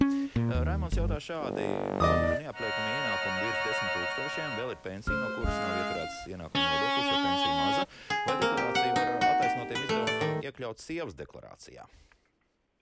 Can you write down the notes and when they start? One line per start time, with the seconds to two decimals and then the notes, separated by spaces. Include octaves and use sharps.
0.01 C#4
0.36 A#2
0.54 D#2
0.92 G1
1.40 G1
2.00 E2 D5 D#5 D6 D#6
2.58 C#5 D#5 F#5 A#5 F6
5.07 A3 C5 F6
5.44 G#3 C#4 E4 F5
6.55 C#4
8.10 G#4
8.28 C4
8.42 A#3
8.57 G4
8.75 F#5
8.96 D#4
9.21 F#4
9.42 G4
9.75 B4
9.89 A3
10.07 D5
10.21 D#3